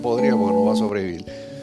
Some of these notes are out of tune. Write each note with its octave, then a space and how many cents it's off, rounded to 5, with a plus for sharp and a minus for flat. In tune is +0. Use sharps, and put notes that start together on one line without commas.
A3 +0 B4 +0 G#5 +0